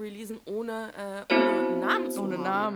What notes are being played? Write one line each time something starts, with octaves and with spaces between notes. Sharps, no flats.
B3 C4 E4 F#4 C5 C#5